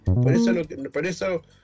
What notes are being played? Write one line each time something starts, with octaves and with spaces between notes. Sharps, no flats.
F#2
B2
C3
A#3